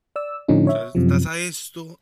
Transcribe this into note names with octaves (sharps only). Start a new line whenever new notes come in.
D5 E6
A2 D3 F3 C#4 D#4
C#5 E5
F#2 C3 F3